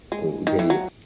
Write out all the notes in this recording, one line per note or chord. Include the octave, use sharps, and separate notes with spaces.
G#3
D#3
E3
F#3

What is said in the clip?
こう受け入れ